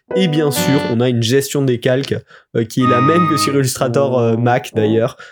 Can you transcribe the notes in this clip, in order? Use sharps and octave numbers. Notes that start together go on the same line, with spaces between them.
B3 B4
G2 F3 F#3 D4
G#2 D#4 D#6
A#2
A1 D#3 E3 F#3 G#3 C#4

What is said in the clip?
Et bien sûr, on a une gestion des calques euh, qui est la même que sur Illustrator euh, Mac d'ailleurs.